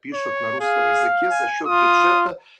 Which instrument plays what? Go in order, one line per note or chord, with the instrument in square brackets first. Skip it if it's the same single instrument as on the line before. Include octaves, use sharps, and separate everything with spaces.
[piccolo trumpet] C#5
[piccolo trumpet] G#4 [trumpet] F5
[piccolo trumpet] G#5
[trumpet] F4 [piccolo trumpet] D#6